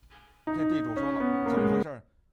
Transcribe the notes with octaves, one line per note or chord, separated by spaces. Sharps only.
D#4
C#4
B3
A#3
G#3